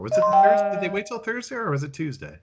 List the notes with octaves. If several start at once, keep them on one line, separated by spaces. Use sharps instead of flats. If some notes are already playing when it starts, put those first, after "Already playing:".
D#5
C6
G5
D#5